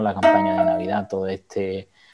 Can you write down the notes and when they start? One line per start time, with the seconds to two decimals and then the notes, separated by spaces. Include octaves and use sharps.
0.23 D#4 E5
0.58 E5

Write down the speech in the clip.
La campaña de Navidad, todo este